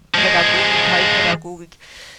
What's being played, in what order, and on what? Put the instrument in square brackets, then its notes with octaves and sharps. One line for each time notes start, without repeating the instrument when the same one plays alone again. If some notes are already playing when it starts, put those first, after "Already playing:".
[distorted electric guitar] F3 G#3